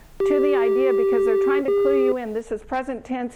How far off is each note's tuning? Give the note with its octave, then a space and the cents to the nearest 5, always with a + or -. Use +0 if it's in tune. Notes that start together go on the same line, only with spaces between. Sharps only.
G4 -5
G4 +45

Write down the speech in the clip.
to the idea because they're trying to clue you in. This is present tense.